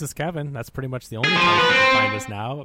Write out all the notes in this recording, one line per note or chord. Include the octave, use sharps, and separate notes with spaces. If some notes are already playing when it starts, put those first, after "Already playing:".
G#4
F3
F3
B4
C4